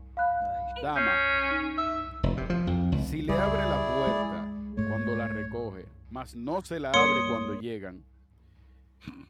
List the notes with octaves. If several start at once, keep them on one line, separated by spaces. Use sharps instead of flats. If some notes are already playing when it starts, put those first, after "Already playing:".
F5 B5 F#6
C#4 G6 C7
D#4
E5
F1
C3
F3
F2
C#2
C#2 G3 E4 G#4 D5
G#3
G#2 A3 C#5
G2 A#3 C#5 C6 D#6 C#7